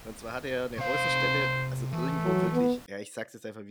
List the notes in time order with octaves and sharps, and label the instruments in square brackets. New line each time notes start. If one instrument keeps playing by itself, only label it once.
[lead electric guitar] C3 F5 [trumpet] C5
[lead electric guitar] E3 [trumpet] A3
[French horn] F#3
B3